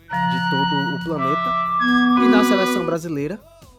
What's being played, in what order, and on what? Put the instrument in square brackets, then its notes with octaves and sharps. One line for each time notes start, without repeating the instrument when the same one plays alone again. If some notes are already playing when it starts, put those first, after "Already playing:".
[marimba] C#3 F3 [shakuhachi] A#5 [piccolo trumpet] F#6
[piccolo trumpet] E5 [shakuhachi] D6
[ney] B3 [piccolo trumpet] G#6
[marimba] C4 F#4 [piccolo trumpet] B4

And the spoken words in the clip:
De todo o planeta. E na seleção brasileira